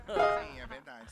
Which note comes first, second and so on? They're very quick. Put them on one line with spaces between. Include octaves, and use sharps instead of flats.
G#4 F5 D#5